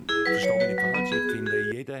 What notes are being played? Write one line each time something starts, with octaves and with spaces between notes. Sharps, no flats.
E4 G#4
F#3 B4
F#3 C#5
F#4 B4
F#3
B3
B3 G#4
F#4
F#4 G#4